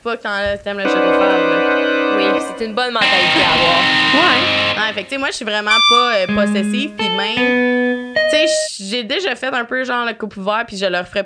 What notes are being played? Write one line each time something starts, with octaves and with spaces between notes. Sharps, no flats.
C#4 D#4 B4 C5 D5 F#5
C4 D#4
D6
G#3
A4
B3
D#5